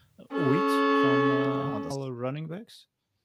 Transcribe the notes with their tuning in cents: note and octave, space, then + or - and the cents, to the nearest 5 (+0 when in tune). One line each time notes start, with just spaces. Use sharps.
C#4 +0 A4 -35